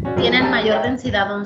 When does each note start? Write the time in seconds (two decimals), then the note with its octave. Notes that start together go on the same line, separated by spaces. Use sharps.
0.05 C#4 F#4 D5
0.17 B1 F3 F#3 G#3 G#4 G#5
0.40 A#1 G4 A5 A#5 G6 A6
0.71 C#5 D#5 E5 G5 A#5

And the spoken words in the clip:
tienen mayor densidad